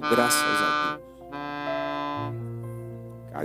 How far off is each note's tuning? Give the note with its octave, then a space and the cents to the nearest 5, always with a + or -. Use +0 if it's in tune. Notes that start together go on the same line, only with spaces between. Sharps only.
D3 +30
D3 -25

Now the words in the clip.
graças a Deus. Cara,